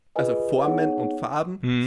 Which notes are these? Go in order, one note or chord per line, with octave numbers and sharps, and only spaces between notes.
F4 G#4 B4 D#5 G#5
B3 D#4 G#4 C#5 F#5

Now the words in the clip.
also Formen und Farben Mhm.